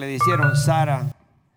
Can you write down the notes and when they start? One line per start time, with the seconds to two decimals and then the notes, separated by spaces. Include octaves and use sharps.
0.21 A#2
0.32 C#3
0.43 D3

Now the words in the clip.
le dijeron, Sara